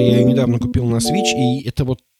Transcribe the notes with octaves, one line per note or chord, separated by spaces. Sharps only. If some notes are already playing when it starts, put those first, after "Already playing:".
Already playing: C#4 E4 G4 B4 D5
A3
A#3
B3
B3
B3
A#3
F4 A4 D5 F#5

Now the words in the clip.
Я ее недавно купил на Switch, и это вот